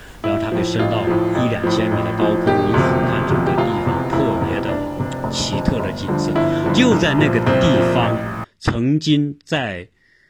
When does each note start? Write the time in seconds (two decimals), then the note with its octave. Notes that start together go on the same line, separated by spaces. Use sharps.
0.24 A1 E4
0.52 A2 F3
0.79 A1 F4
1.07 A2 F3
1.35 A1
1.64 A2 F3
1.91 A1
2.19 A2 F3
2.47 E1 G4
2.74 D2 C3 F3
3.02 E1
3.30 D2 C3 F3
3.47 G4
3.58 F1 F4
3.86 E2 C3
4.13 F1 E4
4.41 E2 C3
4.69 F1 D4
4.97 F2 C3
5.24 F1
5.52 F2 C3
5.79 G1
6.08 G2 D3 F3
6.35 G1 E4
6.64 G2 D3 F3
6.92 C2
7.19 A#2 F3
7.46 C2 C4
7.74 A#2 F3
8.02 A1